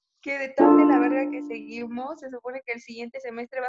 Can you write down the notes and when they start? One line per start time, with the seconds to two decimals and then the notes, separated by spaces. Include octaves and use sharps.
0.60 D4 D#4 F4 A4